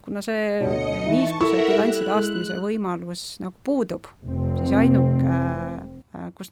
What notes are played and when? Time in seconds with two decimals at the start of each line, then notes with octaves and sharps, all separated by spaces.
0.61 D2 B2 C#5 D#5 C#7
1.06 E3 D#4 E5 A5 C#6
1.41 E4 A4 A#4 E5 F#5 C#6
1.76 G3 G4 F#6
2.15 G#3
4.23 F1 C4